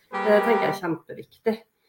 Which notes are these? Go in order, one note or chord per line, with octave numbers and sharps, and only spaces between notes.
G3 A#3 G4 G#4 A#4 B4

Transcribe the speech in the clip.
eh, tenker jeg er kjempeviktig.